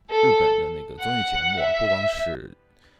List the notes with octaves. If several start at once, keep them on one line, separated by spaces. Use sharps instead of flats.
A4
F#5
E5